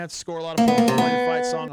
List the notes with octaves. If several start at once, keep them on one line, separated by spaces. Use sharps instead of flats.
A#3
B3
A#3
C3
B3